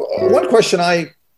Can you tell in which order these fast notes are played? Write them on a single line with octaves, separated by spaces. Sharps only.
E5 F#4 F4 C5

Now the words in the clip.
One question I